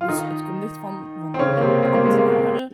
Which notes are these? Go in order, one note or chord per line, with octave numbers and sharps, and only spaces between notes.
F4
D#3 D#4
C4
C#3 C#4
A#3
C3 C4
C4
A#3
G#3
A#3